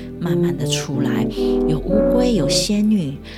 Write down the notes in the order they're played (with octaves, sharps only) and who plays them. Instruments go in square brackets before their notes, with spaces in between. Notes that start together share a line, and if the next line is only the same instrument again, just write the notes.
[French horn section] F3
D3
B2 A3 D4
G#3 B3 D#4 G4
F#3 B3 C4 D4 C#5
D2 D3 F3 C#5